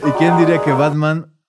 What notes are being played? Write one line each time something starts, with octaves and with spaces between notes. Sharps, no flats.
G#3 B4 D5
F#3 G4
G#3 A#3 D#4 F#5
D5
G#4 G#5 A#5
F#3 A#3 C#5 E6